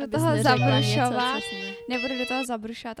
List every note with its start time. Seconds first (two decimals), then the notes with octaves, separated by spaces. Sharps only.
0.16 B2
0.57 B2 D5 D#5 F#5
1.20 G4 A#4
1.94 E5